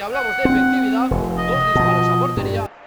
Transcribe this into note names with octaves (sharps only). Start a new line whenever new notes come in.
F#5
C4
F1
D#5
B2 F3
G2